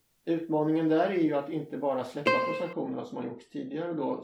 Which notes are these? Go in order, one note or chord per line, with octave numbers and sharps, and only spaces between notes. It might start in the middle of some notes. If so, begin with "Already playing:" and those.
C5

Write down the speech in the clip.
Utmaningen där är ju att inte bara släppa på sanktionerna som har gjort tidigare då